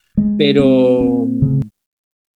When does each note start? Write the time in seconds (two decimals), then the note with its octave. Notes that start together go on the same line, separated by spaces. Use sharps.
0.17 G#3
0.59 C4
1.01 C4
1.42 C#3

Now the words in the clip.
Pero mm,